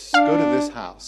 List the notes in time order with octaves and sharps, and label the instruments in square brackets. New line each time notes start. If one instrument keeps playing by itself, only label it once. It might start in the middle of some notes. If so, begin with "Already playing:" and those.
[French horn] D4 [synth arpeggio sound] F5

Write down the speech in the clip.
go to this house.